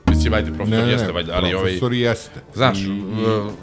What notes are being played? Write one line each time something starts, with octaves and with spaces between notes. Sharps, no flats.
D#2 D#4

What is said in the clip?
Mislim, ajde, profesor Ne, ne, jeste, ne, valjda, ali ovaj... profesor jeste. Znaš, I- uh,